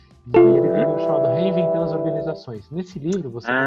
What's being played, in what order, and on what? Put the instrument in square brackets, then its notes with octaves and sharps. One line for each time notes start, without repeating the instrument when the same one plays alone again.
[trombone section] E3 G3 E4 [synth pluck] F4 A4